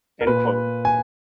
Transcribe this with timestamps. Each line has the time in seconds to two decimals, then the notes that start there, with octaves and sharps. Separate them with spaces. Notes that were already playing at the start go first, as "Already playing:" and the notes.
0.21 A#4
0.27 A#2 B4
0.85 G#5